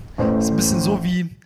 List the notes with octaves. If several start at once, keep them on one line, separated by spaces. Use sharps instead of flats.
A1 A2 E3 C5